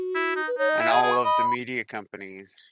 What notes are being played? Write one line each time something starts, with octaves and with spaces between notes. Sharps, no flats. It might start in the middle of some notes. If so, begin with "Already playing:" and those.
Already playing: F#4
E4
D#4
B4
D#4 C#5
D#5
E4 E5
G#4
D#5
G#4
C#6
D#5 B5